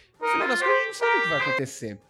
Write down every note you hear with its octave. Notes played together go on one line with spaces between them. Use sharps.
D#4 A#4
F4
G4 C5
G4 A#4
C5